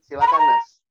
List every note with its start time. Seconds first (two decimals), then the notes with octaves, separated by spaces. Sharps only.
0.21 A#5
0.26 B5
0.32 C#6
0.38 A#5